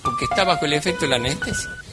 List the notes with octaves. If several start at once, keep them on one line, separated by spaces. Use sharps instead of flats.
D6
F5
B4
F#6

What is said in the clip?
porque está bajo el efecto de la anestesia.